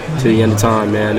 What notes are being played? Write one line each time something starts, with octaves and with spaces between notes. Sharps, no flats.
D#3
C3
F#3
G#2